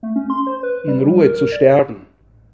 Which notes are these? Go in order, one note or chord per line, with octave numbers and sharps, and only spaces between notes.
A3
C#4
C6
C5
B4
G3
A#4
A#4
D5
C#5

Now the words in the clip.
in Ruhe zu sterben.